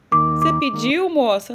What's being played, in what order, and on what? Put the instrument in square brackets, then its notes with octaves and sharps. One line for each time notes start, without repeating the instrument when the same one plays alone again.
[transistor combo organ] D#2 D#3 A#3 [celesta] D6
[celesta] D6
[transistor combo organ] D#3 A#3